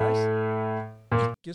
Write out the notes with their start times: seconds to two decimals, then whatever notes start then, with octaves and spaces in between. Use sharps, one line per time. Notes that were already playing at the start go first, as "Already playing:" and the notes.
Already playing: A2 A3
1.12 A#2 A#3